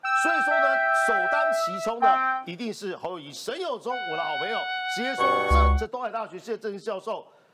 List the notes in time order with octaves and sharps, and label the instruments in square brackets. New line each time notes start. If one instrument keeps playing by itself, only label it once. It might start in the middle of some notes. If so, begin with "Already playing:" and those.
[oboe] G5 [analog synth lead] E6
[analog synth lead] E5
[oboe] C4 [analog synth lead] G5
[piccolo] F#5
[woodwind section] G2 B2 C#6
[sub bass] C#2